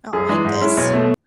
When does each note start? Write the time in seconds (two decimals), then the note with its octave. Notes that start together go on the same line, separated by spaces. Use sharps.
0.13 F#2 G#4
0.29 E3 G#3 D4
0.45 G#2
0.61 G#3 C#4 E4
0.77 B1 C#5
0.93 B2 A3